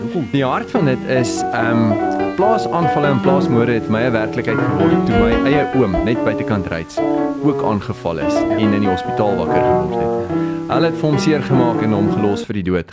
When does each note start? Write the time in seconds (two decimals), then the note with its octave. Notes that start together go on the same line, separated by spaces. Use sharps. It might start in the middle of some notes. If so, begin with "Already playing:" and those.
Already playing: A#3
0.33 F#2
0.75 E2 G3
1.16 F#2 E4
1.37 F#4
1.58 G2 E4
1.91 E4
1.99 G2 F#4
2.19 G4
2.41 A#2 F#4
2.82 G2 B3
3.03 G3
3.24 F#2 F#3
3.37 E3
3.52 D3
3.66 E2
4.49 C#3
4.58 B2
4.69 D3
4.80 E3
4.90 E2 F#3
5.10 A#3
5.31 F#2 C#4
5.52 B3
5.73 G2 G4
5.94 E4
6.15 C#3 D4
6.97 D3 E4
7.18 C#4
7.38 C#3
7.80 B2
8.21 A#2 D4
8.36 E4
8.50 E4
8.63 C#4
8.85 B3
9.05 B2 B3
9.26 A#3
9.46 B2 D3
9.67 F#3
9.88 A#2
10.29 G2 E3
10.70 A#2 E3
11.13 F#2 G3
11.49 F#3
11.54 G2 E3
11.75 D3
11.95 E3
12.06 F#3
12.16 B3
12.27 A#3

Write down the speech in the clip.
Hoekom? Die hart van dit is ehm um, plaasaanvalle en plaasmoorde het my 'n werklikheid geword toe my eie oom net buitekant Ryds ook aangeval is ja. en in die hospitaal wakker geword het. Ja. Hulle het vir hom seer gemaak en hom gelos vir die dood.